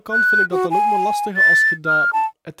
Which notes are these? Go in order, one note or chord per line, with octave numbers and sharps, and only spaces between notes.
F#6
F#4
G#5
A6
F6
A5